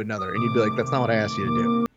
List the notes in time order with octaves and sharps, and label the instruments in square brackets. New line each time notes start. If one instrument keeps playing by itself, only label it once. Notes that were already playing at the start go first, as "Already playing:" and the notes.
[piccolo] D#6
[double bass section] C3 D#3 A3 [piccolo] D6
[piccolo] D6
[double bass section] C3 D#3 A#3